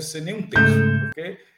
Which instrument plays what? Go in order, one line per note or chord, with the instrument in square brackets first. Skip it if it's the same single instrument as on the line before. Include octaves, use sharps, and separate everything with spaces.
[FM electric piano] G#2 C#3 A3 [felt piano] G6